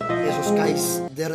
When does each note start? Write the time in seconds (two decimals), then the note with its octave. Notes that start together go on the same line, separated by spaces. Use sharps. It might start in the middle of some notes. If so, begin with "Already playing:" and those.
0.01 E5
0.09 F3 D#5
0.28 C4
0.46 G#3
0.64 F3
0.83 F3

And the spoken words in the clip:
esos cais